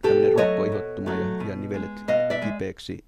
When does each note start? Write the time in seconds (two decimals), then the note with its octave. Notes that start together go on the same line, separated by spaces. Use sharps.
0.03 B2 G4 A4
0.37 F#3 A3 C#5 D#5
0.72 B2
1.06 F#3 A3
1.40 B2
1.74 G#3
2.08 B2 D#5 F5
2.30 D5 E5
2.42 G#3